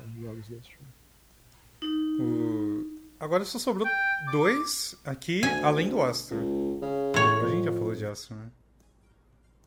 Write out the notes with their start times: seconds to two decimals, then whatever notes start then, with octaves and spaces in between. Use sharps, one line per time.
1.82 D#4
3.85 G5
4.27 D6
5.43 D2 G#5
6.30 C#2
6.82 C#3
7.14 A2 C#5
7.40 F2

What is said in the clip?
Jogos desse tipo. O... Agora só sobrou dois aqui, além do Astro. Que a gente já falou de Astro, né?